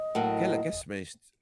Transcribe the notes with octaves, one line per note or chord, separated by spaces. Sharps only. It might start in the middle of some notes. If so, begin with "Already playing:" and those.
Already playing: D#5
A2 F#3 A#3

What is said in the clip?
kelle, kes meist?